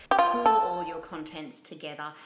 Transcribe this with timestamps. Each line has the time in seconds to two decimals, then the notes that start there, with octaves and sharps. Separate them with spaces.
0.11 G4
0.19 F4
0.46 A4